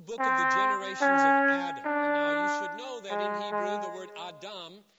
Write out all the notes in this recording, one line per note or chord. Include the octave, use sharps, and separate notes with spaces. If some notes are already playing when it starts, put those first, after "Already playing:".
C4
C#4
D4
G#3
G#3